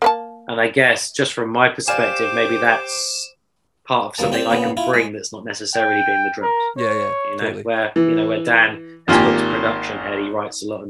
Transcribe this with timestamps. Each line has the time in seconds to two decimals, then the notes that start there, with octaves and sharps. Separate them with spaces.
0.02 A#3 B4 A5
1.88 G4 C5 D5 F5 G#5 D6 E7
4.18 D2 G2 A#3 A5
4.32 C4 G4 D5 G5
4.50 A#2 C#3 B3
4.77 E4 F4
4.94 G#3
5.74 G5
6.42 A#4
6.77 C#5
7.96 E3
9.08 G#1 A#3 F4 G4 G#5